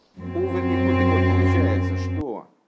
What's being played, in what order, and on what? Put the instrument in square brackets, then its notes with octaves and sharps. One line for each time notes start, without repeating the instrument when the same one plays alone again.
[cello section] F#2 C4